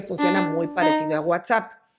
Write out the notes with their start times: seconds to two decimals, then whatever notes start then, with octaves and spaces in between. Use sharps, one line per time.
0.19 D4
0.82 D#4